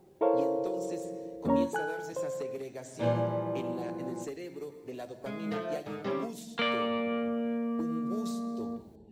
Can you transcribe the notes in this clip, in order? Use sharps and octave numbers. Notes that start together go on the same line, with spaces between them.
E4 A4 A#4 C5 C#5 F5
E2 A#3 C#4 C#5 A#5
A4 G#5 F#6
C5
A#2 E3 F3 G3
G#3
F3 A3
G#2 D3
G3 C4 C#4
A#3 D5